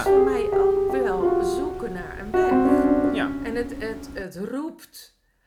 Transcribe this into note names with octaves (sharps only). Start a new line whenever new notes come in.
G4
G#4
G4
G4
F4
F#4
F#4
C4
C#4
D4
D4
C#4